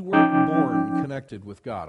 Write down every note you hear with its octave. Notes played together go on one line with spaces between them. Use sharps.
F3 C#4 D#4 G5 D6 G6